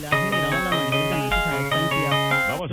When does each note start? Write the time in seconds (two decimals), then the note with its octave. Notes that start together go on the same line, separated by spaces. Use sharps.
0.12 C#3 D#5
0.32 C#3 D#5
0.52 C4 C#5
0.72 C#3 D#5
0.92 C#3 D#5
1.12 G#3
1.31 G#3 F5
1.51 C#3
1.71 C#3 D#5
1.91 C#3 C#5
2.11 C#3 D#5
2.31 C4 F5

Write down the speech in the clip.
le ha generado las mayores ganancias a esta entidad. Vamos